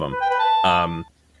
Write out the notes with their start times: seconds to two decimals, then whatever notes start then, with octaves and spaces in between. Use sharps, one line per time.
0.12 B4
0.21 G5
0.30 B4
0.39 A5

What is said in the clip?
them. Um,